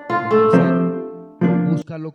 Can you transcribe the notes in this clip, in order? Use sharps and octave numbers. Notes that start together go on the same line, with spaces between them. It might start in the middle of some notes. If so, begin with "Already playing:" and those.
Already playing: D4
F4
A3
F3 C4 G4 C5 E5
F3 A#3 D4